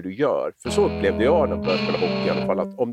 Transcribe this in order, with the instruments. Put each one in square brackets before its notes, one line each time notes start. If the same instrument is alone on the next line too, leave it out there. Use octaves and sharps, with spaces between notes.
[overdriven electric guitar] E2 [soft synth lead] G#3
[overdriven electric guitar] C2 A3
[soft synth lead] G3